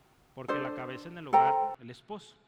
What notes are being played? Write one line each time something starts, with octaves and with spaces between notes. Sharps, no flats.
D4 A4 C5
A4 C5 G5 A#5